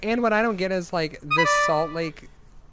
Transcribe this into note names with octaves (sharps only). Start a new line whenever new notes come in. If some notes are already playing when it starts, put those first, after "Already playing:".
D#6
B5
D5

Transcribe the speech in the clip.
And what I don't get is like the Salt Lake